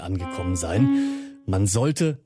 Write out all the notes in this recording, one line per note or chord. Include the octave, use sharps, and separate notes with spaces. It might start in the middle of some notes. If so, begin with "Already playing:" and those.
C4
C#4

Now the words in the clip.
angekommen sein. Man sollte